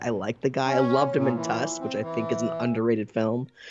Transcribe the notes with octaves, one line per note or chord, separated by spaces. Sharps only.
C#4
A#2
E3
C4
E3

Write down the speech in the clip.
I like the guy. I loved him in Tusk, which I think is an underrated film.